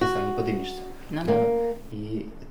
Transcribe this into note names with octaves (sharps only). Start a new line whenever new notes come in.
F#4
A#3